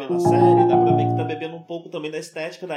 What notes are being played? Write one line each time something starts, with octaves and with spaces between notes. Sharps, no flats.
F3
A#1 G#5
F3 G#5
F3 G5
A#1 F#5
A#1